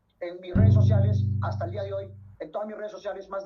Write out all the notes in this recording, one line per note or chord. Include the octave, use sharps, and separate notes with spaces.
G2 B2